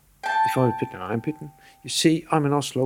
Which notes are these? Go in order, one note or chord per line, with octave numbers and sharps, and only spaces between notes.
G5 A5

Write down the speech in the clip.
if I was Pytten, I'm Pytten. You see, I'm in Oslo